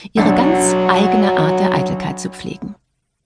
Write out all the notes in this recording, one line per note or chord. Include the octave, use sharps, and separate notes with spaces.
B1 F#3 D4